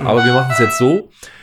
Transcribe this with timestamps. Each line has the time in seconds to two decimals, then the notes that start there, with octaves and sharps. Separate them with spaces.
0.17 F#5
0.50 E5